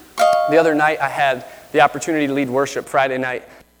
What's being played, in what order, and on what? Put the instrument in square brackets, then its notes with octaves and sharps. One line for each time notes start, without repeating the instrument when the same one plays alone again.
[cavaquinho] D#5 F5 C#6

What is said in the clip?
The other night, I had the opportunity to lead worship Friday night,